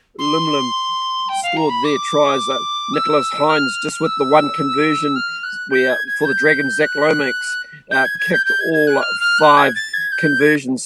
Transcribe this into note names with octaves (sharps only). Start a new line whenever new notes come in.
C6
G5
F5
A#5
B5
D6
E6
F6
E6
F6
F#6
G6
G#6
G#6
G6
F#6
G6
G#6
G#6
G6
G6
G#6
G#6
F#6
F6
F6
F#6
G#6
A6
G#6
G6
G#6